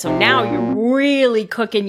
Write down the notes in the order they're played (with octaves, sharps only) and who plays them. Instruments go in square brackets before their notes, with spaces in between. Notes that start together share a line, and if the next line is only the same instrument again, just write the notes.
[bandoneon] C3 [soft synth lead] D#4
[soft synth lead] F4
[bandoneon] A#2
[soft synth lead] G4
F4
D4
A#3
C4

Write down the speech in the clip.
So now you're really cooking.